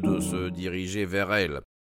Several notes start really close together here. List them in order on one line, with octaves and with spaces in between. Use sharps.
D#3 F#3 F2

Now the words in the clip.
de se diriger vers elle.